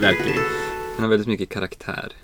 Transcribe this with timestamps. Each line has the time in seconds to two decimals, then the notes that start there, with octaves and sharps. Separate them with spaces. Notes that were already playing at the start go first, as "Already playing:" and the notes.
0.02 G#4
0.11 B4
0.19 F#4
0.28 A5
0.37 A4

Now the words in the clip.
verkligen. Den har väldigt mycket karaktär.